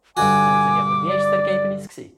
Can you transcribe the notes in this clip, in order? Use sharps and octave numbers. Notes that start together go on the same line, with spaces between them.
G2 D3 F#4 G#5 D6
D5